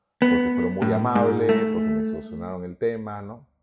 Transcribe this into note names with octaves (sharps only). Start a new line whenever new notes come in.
B3
A2
G#2
A3